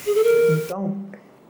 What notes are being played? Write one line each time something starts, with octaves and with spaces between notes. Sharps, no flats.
G#4
A4
A#4